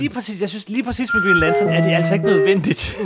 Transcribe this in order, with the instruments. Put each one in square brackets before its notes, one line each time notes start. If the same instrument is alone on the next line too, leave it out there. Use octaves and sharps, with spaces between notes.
[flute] F6
[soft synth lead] G#4 [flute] F5
[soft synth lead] E3 [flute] E5
[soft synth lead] G4 [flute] D#5